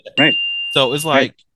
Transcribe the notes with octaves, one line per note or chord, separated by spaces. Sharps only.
F7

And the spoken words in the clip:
Right. So it's Right. like